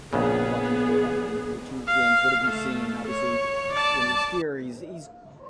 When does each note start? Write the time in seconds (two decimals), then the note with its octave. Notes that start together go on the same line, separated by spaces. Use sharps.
0.13 A#1 C#3 B3 G#4
1.87 F5
2.45 A3
3.08 C#5
3.73 D5 A5